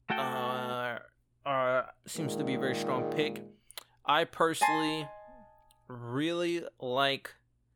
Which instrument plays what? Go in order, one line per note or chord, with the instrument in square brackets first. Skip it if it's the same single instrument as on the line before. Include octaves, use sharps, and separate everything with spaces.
[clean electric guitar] A3 F#4 A4 G5
[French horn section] A#2 D#3 G#3
[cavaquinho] D#5 G#5 A5 C6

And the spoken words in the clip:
uh, are seems to be a very strong pick. I personally really like